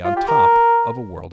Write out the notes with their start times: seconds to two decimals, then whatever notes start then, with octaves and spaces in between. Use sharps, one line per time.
0.04 F4
0.16 G4
0.28 A#4